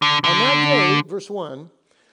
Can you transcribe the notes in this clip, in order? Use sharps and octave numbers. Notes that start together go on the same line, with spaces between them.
D3
D3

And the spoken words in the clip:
On that day, verse 1,